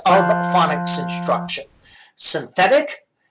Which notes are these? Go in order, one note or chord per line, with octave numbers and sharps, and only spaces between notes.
F3 F5 A5 C6 F#6 G6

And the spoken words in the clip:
of phonics instruction. Synthetic,